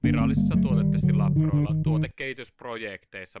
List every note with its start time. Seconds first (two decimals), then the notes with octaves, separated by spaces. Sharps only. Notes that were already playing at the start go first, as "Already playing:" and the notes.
0.04 G1 F#2 D3 A#3 D4
0.21 A3 C4
0.37 G3 A#3
0.54 F#3 A3
0.70 D#3 G3
1.03 D3 F#3
1.36 D#3
1.53 D3
1.69 D#3
1.86 D#3